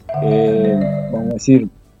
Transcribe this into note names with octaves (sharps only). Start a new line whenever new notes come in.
E5
D3 F#5
E5
G3 E5
C5
D3 D5
G3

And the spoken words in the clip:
eh, vamos a decir,